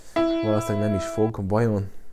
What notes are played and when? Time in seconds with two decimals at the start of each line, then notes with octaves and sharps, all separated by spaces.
0.16 E4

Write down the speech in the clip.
valószínűleg nem is fog, vajon